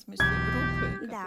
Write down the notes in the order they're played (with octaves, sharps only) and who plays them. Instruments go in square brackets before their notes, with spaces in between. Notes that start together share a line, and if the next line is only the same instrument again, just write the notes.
[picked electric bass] E1 B1 E2 [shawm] G4 [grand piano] G#6